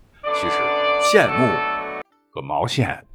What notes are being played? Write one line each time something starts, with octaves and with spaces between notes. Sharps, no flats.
F#2 D3 B3 D4 D5
B2 F#3 A3 D4 A4